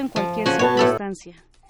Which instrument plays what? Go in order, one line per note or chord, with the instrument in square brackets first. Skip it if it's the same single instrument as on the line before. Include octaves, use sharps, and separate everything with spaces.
[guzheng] F3
[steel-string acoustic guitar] C#3 F3 [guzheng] F#4 F#5 G#5
[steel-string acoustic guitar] B2 B3 A5 [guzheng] C#5
[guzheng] A2 A4 B5